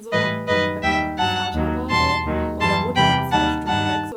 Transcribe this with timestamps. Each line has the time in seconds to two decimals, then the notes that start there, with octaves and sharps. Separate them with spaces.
0.12 A2 E3 G3 B4 D#5
0.47 F#2 D#3 G3 B4 D#5
0.83 D#2 D#3 G3 E5 G5
1.18 G2 F#3 F#5 A5
1.53 D#2 D#3 F#3
1.90 E2 B2 G3 A5 C6
2.25 D#2 D#3 F#3
2.60 F#2 E3 G3 A5 C6
2.96 E2 C3 E3 G3 G5 B5
3.32 D#2 D#3 G3 F#5 A5
3.67 G2 D#3 G3 F#5 A5